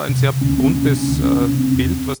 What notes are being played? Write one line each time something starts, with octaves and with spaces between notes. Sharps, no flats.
C3
D2 C#4
C4
C3 C#4
C#4
D2 C#4
C#4
C3 C#4
C4
E2